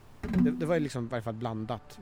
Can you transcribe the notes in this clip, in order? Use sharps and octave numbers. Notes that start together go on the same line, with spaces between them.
G#3
A3
F#3
B3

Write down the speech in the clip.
det, det var liksom i varje fall blandat.